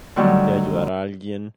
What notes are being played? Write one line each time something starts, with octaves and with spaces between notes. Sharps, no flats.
D3 D#3 F#3 G3 A3